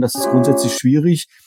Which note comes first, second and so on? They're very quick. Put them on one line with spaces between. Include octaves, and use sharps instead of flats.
C#4 G4 C#5 F4 A3